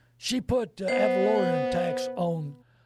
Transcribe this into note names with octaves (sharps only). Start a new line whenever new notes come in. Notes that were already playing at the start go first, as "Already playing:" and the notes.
B3 C5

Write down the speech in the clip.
She put uh, ad valorem tax on